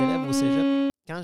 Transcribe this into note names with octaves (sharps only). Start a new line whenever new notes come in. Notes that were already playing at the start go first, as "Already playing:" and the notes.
Already playing: C4
C#4